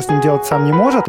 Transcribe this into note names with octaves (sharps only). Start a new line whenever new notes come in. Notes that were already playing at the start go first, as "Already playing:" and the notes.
Already playing: F#4
G#4 G#5
A#4 A#5
B4 B5